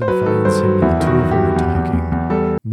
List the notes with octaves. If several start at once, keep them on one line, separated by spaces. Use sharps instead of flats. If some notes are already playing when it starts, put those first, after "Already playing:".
C5
F#3 B4
D#3 A4
G2 C5
F#3
E2 E4
D#3
F#4
F#3
G4
F#3
E2
E2
E2
E2
G3 A4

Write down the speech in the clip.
and finds him, and the two of them are talking. And